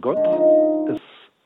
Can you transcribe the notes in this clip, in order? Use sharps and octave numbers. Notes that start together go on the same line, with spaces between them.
G#3
D3
F3
D#4